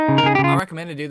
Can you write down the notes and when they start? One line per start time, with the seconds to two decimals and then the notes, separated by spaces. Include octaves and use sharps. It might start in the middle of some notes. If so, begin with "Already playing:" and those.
Already playing: D#4
0.08 C#3
0.18 A#4
0.23 C#3 G#4
0.35 C#3 G4
0.44 F4